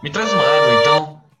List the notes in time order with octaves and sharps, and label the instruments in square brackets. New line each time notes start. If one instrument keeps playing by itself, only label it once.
[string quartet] A#4 D5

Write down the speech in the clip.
Me traz uma água, então.